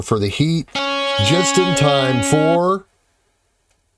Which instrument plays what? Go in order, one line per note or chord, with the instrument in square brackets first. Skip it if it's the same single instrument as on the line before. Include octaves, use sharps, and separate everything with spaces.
[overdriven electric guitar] C#4 C#5